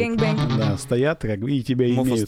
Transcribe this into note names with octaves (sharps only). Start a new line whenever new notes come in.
D3
D#3
D3
C3
C#3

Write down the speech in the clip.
Bang-bang. Да, стоят, как бы, и тебя имеют.